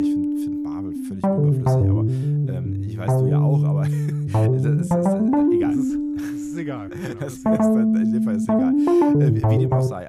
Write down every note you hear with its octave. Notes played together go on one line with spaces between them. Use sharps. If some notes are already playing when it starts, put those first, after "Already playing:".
Already playing: D4
C4
G3
G3
D3
C3
C3
G2
A2
C3
D3
C3
G2
A2
C3
D3
G2
A2
C3
D3
F3
F3
G3
A3
C4
D4
F4
D4
C4
D4
F4
C4
A3
A3
A3
C4
D4
F4
D4
D3
A2
A2
C3
C3